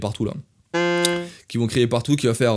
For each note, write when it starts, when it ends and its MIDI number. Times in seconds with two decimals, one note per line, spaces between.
0.74 1.25 53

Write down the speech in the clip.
partout là. Qui vont crier partout, qui va faire.